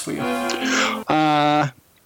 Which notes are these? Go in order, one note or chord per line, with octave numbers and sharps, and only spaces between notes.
B3 F4 B4 C#5 G5 G#5
A3 C4